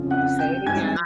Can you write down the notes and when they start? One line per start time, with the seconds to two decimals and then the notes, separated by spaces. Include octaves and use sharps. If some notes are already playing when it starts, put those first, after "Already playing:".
Already playing: F2 C#3 F3
0.11 F#5 F#6
0.39 G5 G6
0.66 G#2 E3 G3 C4 G#5 G#6